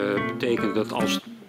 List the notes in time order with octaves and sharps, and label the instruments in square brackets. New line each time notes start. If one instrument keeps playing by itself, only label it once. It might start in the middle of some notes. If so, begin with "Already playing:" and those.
Already playing: [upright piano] C3
[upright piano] A#2 [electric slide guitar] A3
[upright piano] G3
[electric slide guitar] A3
[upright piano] A#2
[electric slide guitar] G3 [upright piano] C#4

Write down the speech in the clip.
betekende dat als